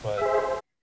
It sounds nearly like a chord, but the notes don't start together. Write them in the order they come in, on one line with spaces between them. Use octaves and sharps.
E5 G#4 C5